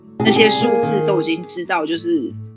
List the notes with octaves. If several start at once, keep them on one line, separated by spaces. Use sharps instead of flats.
C3 G#4
G4
G3 G#4
A#3
D#3